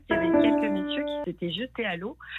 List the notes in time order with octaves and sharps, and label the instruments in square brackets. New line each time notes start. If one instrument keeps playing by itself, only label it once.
[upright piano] E4
D4